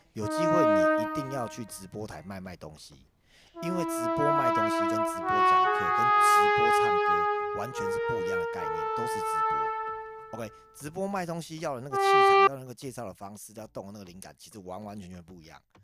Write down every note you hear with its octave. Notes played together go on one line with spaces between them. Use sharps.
D#4
E4
F#4
G#4
A#4
A4
G4